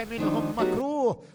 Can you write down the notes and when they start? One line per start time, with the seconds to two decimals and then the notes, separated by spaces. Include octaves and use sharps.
0.18 D#3 F3 D4 D#4
0.59 F#3 A3 B3 D#4 F#4 G4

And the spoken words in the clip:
منهم مكروه